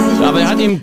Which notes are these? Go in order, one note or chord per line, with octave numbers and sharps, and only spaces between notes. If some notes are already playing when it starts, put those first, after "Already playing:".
Already playing: F#3 A3 C#4